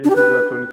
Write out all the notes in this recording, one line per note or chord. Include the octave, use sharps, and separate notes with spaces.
D4
G4
B4